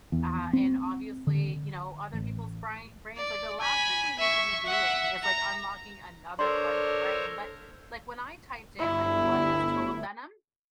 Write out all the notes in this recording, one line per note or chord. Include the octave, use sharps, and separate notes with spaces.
E2
C4
D3
A1
D5
G#5 B5
E5 C#6
E5 F#5
A#5
D4 A4 A#4 C5 C#5 C6
G1 D2 G2 E4